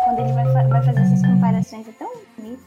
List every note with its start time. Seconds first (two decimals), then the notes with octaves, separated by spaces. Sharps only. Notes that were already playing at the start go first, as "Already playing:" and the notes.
Already playing: F#5
0.18 C3
0.45 C3
0.71 C#3
0.97 F#3
1.24 F#3